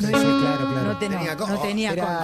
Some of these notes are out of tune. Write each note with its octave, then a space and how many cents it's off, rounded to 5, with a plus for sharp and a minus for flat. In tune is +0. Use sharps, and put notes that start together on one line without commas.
C#4 -15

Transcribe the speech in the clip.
No Sí, sí, claro, claro. No, te- no, Tenía co- no tenía Era contra.